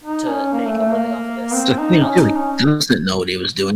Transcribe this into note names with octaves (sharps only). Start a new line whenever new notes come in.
D#4
C#4
A#3
A3
A3
A#3
C4
D#4
C#4
D#4
C#4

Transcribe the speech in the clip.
to make a living off of this. The thing too, he doesn't know what he was doing.